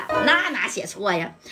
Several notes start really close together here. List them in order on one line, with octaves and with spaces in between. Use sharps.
D#5 D#4 B4 D5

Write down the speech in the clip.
那哪写错呀？